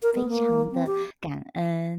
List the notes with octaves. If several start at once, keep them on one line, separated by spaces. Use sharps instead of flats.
A#4
B3
A#3
C4
G4